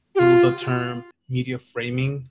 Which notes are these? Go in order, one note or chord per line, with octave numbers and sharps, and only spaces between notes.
G4
F4